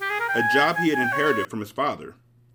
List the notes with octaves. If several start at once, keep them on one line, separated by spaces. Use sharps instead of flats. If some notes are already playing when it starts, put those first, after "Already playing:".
G4
G#4
A#4
G5
G#5
G#5
G#5
G5
C#5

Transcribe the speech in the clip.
a job he had inherited from his father.